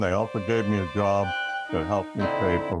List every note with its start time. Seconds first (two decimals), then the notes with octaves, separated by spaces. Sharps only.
0.19 C5 D5
1.21 G5 F#6
1.67 D#4
2.19 D3 C4 D#4 E4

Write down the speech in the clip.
They also gave me a job that helped me pay for